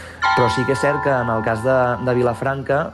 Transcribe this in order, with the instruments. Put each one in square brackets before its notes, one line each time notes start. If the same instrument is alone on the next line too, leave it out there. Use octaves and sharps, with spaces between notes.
[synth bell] G5 A5 B5 C6 F6 A6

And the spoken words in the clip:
Però sí que és cert que en el cas de, de Vilafranca,